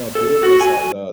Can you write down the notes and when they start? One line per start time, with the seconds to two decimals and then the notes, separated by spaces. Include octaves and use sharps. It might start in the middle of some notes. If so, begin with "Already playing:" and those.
0.15 A4
0.43 F#4
0.61 G#5